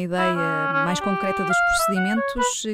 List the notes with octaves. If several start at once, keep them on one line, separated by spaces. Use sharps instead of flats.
E4
C#4
C#4
D4
G4
F5
E5
F#5
C#5
B4